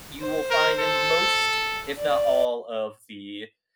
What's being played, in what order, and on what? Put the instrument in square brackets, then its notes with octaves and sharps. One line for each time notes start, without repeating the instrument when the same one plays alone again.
[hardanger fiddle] C5
[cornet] A#4
A4
[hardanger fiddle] D5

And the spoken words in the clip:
you will find in most, if not all, of the